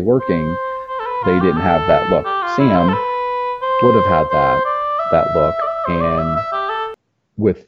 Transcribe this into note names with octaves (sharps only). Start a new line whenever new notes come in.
C5
C5
A4
B4
F4
G4
A4
G4
F4
E4
C5
A4
B4
C5
C5
D5
E5
D5
E5
C5
D5
E5
E5
G4
A4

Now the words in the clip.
working. They didn't have that look. Sam would have had that, that look. And with